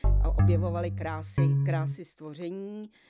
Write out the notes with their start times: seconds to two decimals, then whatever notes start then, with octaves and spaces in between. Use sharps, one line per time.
0.04 G1
0.39 G2
1.38 C#3